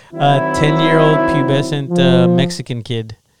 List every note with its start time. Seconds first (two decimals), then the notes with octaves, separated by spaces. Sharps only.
0.13 D#3 F#3 C4 E4
1.89 F3